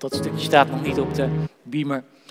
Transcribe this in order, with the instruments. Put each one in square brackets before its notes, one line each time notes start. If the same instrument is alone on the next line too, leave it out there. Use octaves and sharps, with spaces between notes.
[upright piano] A2 E3 G#3 C#4 G#4 [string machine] D#3
[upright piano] D#2 C#3 F#3